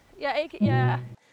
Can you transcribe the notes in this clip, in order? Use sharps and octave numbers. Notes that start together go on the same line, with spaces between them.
G#3
A2
B2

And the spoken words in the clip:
jeg er ikke, jeg,